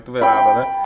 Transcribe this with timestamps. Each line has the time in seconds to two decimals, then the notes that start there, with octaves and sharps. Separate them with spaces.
0.21 G5 B5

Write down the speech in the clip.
Tuverava, né?